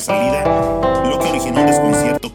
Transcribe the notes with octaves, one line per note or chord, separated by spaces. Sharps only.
G3
E3
C4
E3
D3
D4